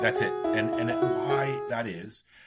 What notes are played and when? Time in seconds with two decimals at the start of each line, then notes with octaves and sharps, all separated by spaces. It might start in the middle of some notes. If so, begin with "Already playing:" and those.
Already playing: F#4
0.16 G#4
0.44 E4
0.73 E4
0.90 E4
1.02 F#4
1.30 G#4